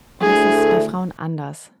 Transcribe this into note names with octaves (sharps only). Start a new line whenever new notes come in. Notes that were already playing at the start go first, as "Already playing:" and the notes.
D2 D3 A3 E4 G#4